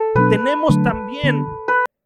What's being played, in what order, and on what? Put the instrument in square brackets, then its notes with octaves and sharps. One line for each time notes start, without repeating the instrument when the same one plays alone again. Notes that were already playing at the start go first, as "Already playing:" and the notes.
Already playing: [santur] A4
[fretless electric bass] B2 F#3 B3 D4 [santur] B4
[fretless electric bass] D3 F#3 A3 D4
D3 B3 D4
[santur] B4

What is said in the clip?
tenemos también